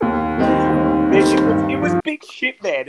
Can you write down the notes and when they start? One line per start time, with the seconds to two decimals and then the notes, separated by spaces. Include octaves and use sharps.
0.02 D#2
0.38 D#3 G3 C4 D#4
0.73 D#2
1.09 D#3 G3 C4 D#4
1.46 G2
1.82 F3